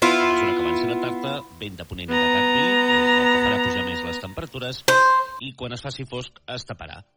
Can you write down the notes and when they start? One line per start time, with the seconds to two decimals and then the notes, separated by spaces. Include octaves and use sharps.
0.02 B3 E4 F4
2.09 B3 A#5
4.88 C5